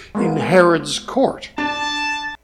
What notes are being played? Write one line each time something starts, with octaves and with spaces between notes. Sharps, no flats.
G#3 A#3 B3
D4 A5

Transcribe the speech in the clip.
in Herod's court,